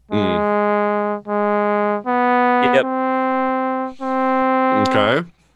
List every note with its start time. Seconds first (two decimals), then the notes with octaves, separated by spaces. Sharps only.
0.11 G#3
1.28 G#3
2.06 B3
2.84 C4
4.02 C4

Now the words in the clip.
Mm. Yep. Okay.